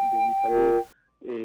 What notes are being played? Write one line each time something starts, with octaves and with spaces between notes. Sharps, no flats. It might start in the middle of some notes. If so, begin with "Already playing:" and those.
Already playing: G5
F4 A#4